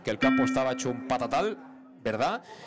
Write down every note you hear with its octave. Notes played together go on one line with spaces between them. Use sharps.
C4 D7